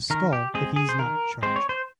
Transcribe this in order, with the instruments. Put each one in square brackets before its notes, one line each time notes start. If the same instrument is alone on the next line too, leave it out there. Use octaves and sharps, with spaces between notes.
[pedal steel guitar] D#3 A#4
G4
G#3 C4 G#4
G#4
C5
D#3 A#4
G#3 C4 C5
C#5
C5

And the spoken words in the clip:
skull if he's not in charge?